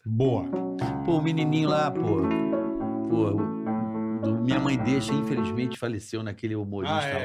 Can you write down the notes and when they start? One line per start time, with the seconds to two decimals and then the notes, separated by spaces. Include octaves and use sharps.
0.24 B2 C#4
0.53 F#3
0.81 C#2
1.11 C#2
1.38 B2
1.67 F#3
1.96 E3 F#4
2.07 E4
2.18 A3 C#4
2.31 E4
2.53 C#4
2.80 A2
3.09 E3
3.38 A3
3.66 A2
3.94 A3
4.23 C#4
4.51 B1
4.79 A2
5.08 A3
5.36 A3 F#4